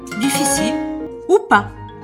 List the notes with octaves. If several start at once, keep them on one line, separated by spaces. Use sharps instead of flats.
F5
G#4
C#4
C#5
D#4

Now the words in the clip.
difficiles ou pas,